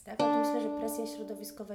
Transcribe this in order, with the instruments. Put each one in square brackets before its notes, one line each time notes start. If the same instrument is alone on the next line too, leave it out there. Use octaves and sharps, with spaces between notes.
[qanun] D4